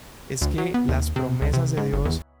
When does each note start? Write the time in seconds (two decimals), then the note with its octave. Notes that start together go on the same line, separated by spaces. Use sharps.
0.41 D2
0.58 F#3
0.74 B3
0.89 D#2
1.16 C3
1.42 C#2
1.53 C3
1.77 G#2
1.93 G1
2.05 E2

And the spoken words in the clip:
es que las promesas de Dios